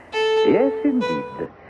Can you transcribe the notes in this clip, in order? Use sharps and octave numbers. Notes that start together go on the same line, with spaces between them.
A4
B4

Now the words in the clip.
Yes, indeed.